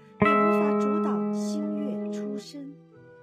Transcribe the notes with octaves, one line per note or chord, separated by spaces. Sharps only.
G#3 E5